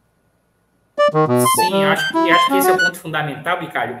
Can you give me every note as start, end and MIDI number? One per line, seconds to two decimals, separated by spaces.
0.99 1.08 74
1.14 1.25 51
1.28 1.44 47
1.45 1.54 84
1.58 1.68 81
1.71 1.93 55
1.98 2.10 91
2.14 2.32 64
2.32 2.47 84
2.50 2.62 61
2.63 2.75 66
2.78 2.88 90